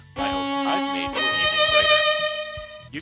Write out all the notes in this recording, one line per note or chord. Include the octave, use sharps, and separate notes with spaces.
C#4
D#5